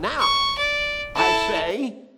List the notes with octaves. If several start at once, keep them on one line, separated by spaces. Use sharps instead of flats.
C#6
D5
E4 A4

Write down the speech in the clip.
Now I say,